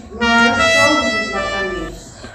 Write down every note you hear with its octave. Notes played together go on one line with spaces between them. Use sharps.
A#4
E5
E5
D5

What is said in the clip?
não era só os desmatamentos